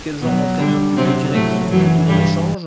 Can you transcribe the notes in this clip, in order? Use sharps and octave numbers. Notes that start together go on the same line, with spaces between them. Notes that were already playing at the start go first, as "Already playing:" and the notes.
B2 F#3 B3
D3 G3 D4
C3 F#3 C4
A2 A3
F#2 E3 F#3
G2 G3